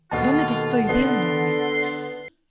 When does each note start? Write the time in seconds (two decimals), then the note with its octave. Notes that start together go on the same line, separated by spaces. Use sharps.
0.11 D#2 B2 F4 A4 F#5 A5
0.89 D3 B3 C6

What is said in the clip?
¿Dónde te estoy viendo hoy?